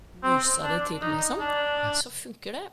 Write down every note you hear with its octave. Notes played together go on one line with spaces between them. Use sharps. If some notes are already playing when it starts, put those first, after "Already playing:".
C4
D4
D#4
D4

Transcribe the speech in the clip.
myse av det til, liksom ja. så funker det.